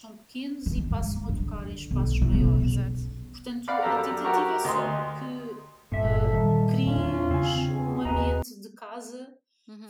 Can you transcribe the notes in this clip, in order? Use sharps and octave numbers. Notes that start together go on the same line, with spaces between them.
D#3
G#2
D3
B1
E3
B1 C#3
D5 F5 F#5 B5 D6
F#2 G4 A4 A#5
F#4 G4 A#4 A#5 C#6
D2 D#5 C6
G1 G2 A#2 A4 E5
D#3 G3
E2 A3 C#4 D4 E4 F4
C#3 C4 G#5
B2 G#4
D#2 B4 D#5 A#5